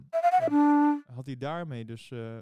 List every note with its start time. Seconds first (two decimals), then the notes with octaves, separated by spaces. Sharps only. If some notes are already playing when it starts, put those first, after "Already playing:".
0.13 E5
0.22 F5
0.32 F#5
0.41 E5
0.50 D4